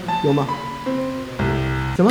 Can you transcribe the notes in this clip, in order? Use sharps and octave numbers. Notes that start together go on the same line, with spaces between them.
A5
B5
C4
C2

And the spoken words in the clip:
有吗？什么？